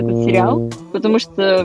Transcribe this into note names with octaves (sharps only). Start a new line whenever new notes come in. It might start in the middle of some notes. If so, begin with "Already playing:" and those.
Already playing: A#2